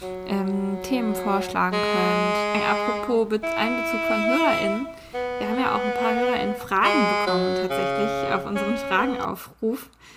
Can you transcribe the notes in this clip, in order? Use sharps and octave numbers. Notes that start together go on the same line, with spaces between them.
F#3
G#3
E4
B3
G#3
F#3
C#3
C#4
B3